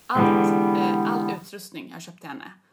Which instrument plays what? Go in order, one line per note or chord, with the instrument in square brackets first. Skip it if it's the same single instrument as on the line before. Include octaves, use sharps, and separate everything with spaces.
[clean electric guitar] D3 E3 G3 G#3 B3